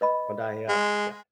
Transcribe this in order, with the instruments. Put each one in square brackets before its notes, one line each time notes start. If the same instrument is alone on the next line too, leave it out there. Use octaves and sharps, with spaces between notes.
[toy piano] B4 D#5 B5
[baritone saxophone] G#3